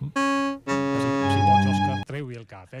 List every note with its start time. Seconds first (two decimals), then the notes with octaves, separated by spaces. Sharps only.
0.16 C#4
0.68 C#3
1.22 G2 G#5